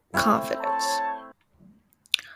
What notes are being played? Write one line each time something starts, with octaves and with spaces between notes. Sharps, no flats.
A3 C4 E4
C#5 A5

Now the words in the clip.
confidence?